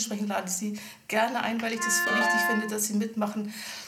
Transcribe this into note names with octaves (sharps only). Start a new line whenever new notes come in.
F4
D5 D#5 F#5
F5 A5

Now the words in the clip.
sprechen, lade sie gerne ein, weil ich das wichtig finde, dass sie mitmachen.